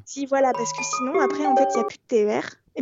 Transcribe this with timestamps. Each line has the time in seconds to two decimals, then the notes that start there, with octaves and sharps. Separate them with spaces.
0.41 C#5
0.54 B5
0.78 A5
0.93 D#6
1.14 G4
1.30 D4
1.44 G5
1.57 C#5
1.75 G#4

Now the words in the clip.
dit voilà parce que sinon après en fait il y a plus de TER et